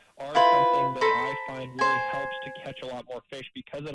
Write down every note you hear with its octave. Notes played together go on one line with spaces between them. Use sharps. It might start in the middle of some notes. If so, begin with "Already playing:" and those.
E4 F4 B4 C5
A4 C5 A#5 B5
C5 G#5